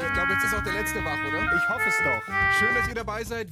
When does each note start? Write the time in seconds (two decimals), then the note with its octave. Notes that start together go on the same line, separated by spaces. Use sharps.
0.01 C#4
0.66 D#4
1.47 F5
1.79 A4
2.32 G4